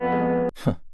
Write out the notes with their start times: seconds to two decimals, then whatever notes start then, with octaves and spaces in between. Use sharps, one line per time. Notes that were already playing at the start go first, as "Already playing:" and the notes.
Already playing: F2 B3
0.12 G#3